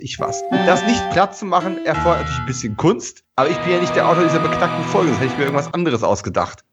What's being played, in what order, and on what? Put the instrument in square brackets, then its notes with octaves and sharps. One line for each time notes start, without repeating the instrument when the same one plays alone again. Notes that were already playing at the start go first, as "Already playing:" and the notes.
[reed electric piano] G4 [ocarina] F5
[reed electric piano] F#3 A6 [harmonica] G4 A5 [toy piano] D5 G5
[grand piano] E4
D#2
[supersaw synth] B2 E3 D6 [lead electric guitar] A#3 B3 [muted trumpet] D#5